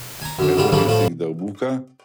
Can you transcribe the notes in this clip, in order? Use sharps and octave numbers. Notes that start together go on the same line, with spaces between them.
G#5 A#5
F#2 D3
G#2 D3 G3 F4
G#2 D3 E3 F3 G3 A3
A2 F3 A3